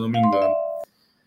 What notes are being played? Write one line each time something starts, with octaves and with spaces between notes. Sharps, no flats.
F5
C6
D5
E5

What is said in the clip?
não me engano.